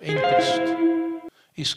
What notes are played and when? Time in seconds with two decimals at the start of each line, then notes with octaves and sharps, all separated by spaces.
0.09 G#4
0.16 C5
0.24 F5
0.31 C5
0.39 E4